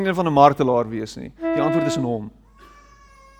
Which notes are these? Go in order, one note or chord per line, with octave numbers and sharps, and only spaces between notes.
E4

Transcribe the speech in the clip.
in een van 'n martelaar wees nie. Die antwoord is in hom.